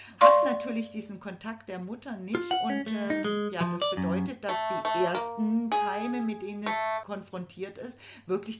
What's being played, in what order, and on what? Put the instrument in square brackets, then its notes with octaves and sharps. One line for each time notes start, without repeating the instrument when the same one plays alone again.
[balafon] D5 F5 C6 C#6
[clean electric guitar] F4
F#5
C#4
A3
D#4
G#3
F3
D5
F#2
[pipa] A3
A3
A#3
G#4
A3